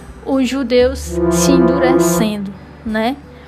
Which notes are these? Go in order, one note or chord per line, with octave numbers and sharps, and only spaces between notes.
E3 F3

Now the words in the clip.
os judeus se endurecendo, né?